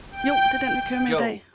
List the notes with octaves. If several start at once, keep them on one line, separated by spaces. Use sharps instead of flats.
G5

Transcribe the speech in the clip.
Jo, det er den, vi kører med Joe, i dag.